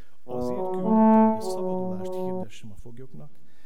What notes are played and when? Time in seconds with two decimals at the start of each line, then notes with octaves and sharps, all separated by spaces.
0.28 B2
0.55 F#3
0.84 A3
1.41 F#3
1.98 F#3